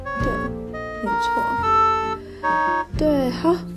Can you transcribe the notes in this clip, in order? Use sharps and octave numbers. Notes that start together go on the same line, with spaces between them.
C#5
D#5
A#4
A4 E6
D#4 C#5